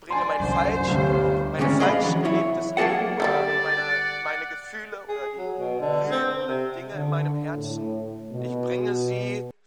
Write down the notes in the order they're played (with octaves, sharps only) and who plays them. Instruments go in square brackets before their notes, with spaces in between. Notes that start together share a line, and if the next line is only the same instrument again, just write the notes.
[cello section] D4 D5 [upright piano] G#5 C6
[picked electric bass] C2 F#2 [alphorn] D3 [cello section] C5
[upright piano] G1 G2 [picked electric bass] D2 [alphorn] G3
[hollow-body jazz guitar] D2 G#2 C3 G3 C#4
D4 G#4 D#5 F5 G5 B5
E3 F#3
E4 C#5
F#3 A#3 G#4 A4 F#5
[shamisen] D3 F#3 G3 [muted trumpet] D5 [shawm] A5
[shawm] F#5
[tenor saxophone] G#4
F#3
B2
D3
C4
C4
C3
[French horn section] D3
A2
B2